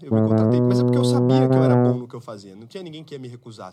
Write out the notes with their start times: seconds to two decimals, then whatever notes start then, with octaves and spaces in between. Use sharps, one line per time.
0.11 A2
0.30 A2
0.49 B2
1.29 C3
1.49 C3
1.69 B2